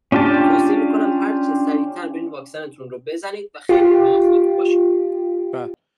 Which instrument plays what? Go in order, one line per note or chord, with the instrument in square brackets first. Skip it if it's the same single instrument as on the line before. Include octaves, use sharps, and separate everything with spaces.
[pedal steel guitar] C#4 D4 F4 G4 A5
[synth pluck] F4 G4